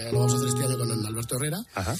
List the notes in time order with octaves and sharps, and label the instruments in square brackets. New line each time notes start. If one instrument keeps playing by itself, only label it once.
[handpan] B2 G#4